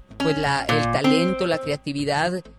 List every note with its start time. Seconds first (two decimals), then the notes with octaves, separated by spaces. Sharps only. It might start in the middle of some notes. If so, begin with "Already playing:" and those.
0.20 C#4
0.69 A#2
1.04 C4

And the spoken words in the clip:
pues la, el talento, la creatividad